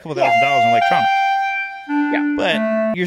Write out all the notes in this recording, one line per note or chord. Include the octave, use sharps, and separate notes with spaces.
F5
G5
D4
A3